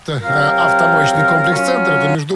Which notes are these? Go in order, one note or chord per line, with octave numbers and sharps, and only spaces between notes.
C3 F#3 C4 F4 A#4
F#3 C#4 F4